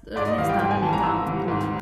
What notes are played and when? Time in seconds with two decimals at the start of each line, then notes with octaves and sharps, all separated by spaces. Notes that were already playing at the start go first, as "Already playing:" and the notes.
0.16 G#2 D5
0.27 D#5
0.38 E3 F5
0.43 G3
0.49 G5
0.60 G#2 G5
0.71 G#5
0.82 E3 G3 A5
0.93 A#5
1.03 G#2 E6
1.26 E3 G3
1.48 G#2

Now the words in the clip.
ne stara leta, ampak na